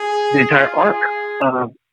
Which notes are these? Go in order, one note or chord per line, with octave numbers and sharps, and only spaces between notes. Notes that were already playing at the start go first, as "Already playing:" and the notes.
Already playing: G#4
F4
G#4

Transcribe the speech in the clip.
the entire arc of